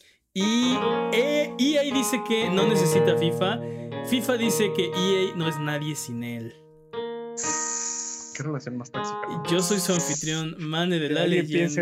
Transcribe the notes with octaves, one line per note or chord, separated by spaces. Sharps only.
D#4
F3
G#3
A#3
C#4
G#3
F3
D#3
D#3
A#2
C#3
D#3
D#4
D#4
A#3
D#4
G#3
F3
C#3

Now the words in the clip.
Y EA dice que no necesita FIFA. FIFA dice que EA no es nadie sin él. Qué relación más tóxica, ¿no? Yo soy su anfitrión, Mane de la Nadie leyenda.